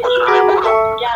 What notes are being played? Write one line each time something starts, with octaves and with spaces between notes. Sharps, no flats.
B4
F#4 G#4 G#5 A#5 B5 D6
A4 E5 C#6